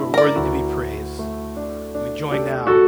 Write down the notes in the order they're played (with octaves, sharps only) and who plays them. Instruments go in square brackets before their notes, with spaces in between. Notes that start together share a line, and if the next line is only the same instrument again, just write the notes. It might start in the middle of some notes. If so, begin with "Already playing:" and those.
[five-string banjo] A#4 D5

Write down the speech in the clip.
are worthy to be praised. We join now